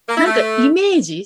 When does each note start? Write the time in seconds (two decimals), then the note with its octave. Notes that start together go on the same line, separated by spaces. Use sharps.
0.09 A#3
0.17 E4
0.26 A3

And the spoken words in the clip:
なんかイメージ？